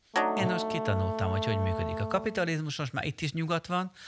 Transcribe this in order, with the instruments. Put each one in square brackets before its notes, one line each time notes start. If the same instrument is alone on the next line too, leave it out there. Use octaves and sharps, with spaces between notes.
[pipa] F#3 D4 D#4 [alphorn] A3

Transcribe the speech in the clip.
én most kitanultam, hogy hogy működik a kapitalizmus, most már itt is nyugat van,